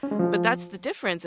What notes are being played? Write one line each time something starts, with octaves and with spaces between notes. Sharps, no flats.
C#4
G#3
F3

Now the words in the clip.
But that's the difference.